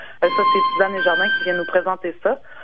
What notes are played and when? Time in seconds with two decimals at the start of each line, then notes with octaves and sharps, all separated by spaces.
0.23 C6
0.97 G6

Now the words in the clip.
ça, c'est Suzanne et Jardin qui vient nous présenter ça.